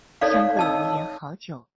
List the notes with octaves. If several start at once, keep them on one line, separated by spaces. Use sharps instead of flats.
D#4 A4 C#5 D5 F5
D#5 A5 E6